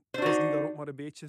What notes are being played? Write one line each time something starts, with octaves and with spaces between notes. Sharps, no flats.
D4 D#4 F#4 C5